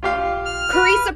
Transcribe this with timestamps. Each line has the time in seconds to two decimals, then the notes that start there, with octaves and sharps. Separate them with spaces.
0.03 F4 G4 F5
0.45 F6
0.73 B4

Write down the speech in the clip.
Kriisa